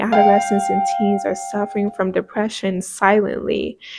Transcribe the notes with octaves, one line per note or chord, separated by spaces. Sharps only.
F5 G5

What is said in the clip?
adolescents and teens are suffering from depression silently